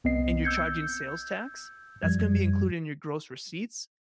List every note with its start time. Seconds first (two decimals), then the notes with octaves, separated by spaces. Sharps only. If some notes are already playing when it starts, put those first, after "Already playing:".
0.04 C2 B3 C4 D#5 C7
0.44 E6 G6 G#6 C#7
2.03 F#2 F3 G3 G#6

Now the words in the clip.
and you're charging sales tax, that's going to be included in your gross receipts